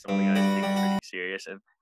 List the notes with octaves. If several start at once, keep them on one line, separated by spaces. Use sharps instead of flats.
G2
G3 F#4
G3
F#4